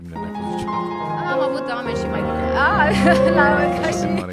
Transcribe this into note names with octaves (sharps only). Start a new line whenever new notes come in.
G#3 A#5
G#5
F2
A#5
C6
F2 A#5
G#5
D#3
G#5
C#4 C5
C#4
D#2 A#4
D#2
C4
C2
C2 C5
C5
C#5
F3
D#5
A#2 F5
C2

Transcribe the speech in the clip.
mine n-ai fost niciodată. Am avut oameni și mai Nu greu. cred că- A, la, că ai fost ca, așa de și, mare